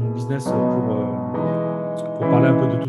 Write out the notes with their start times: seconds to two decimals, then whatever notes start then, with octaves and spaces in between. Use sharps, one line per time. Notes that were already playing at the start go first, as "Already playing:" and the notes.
Already playing: B2 A#3 E4 G#4
0.45 C#2 B2 F#3 B3 D#4
1.34 E3 G#3 D#4
2.22 C#3 E3 G#3 C#4 E4